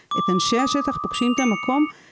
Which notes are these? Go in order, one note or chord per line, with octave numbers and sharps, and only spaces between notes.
D6
D#6
F7
C#7